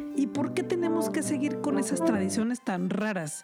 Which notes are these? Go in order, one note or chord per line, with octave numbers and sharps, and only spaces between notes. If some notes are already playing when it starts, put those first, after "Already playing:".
Already playing: D4
G3
B2
A4
A3 D4
G3
B2
A4
G3 A3
F3
E4
G2